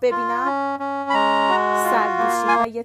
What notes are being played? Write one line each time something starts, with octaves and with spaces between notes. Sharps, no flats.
F4
C#4
C#4
B5
G#3 A#5
F#4
F4
A#3
G#5